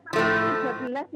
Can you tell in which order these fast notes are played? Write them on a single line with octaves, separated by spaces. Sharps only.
F3 A3 A2